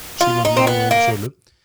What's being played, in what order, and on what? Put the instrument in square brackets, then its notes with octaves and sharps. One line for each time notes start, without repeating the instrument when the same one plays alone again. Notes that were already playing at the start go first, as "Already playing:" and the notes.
[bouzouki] F4
D#4
C4
B3
A#3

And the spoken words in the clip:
símónu sem er núna þetta sölu